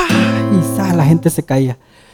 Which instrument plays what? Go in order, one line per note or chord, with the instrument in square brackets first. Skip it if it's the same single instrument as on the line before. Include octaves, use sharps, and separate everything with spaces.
[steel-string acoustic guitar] A2 C4